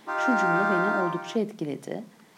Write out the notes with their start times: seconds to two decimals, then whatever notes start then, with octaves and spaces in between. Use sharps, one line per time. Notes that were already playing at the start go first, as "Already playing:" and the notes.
0.07 D#4 F4 G4